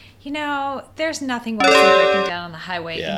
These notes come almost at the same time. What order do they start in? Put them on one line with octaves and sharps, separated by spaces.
C#4 C#5 A4 D5 G4